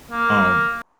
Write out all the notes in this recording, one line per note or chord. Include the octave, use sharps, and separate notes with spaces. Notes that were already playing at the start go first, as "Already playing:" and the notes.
A#3